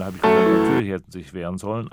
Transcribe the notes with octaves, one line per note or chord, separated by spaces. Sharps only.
F#2 A3 A4
E3